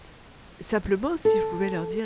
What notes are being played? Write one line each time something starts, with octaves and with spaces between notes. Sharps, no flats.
A4